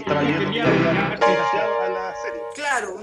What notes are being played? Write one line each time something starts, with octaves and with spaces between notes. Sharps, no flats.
F#2 D3
C#2 C3 E3 G3
A#4 C#5 D5 G#5 A#5 C6